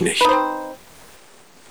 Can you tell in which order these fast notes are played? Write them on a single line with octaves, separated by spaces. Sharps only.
B4 D#4 C5 C4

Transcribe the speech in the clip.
nicht.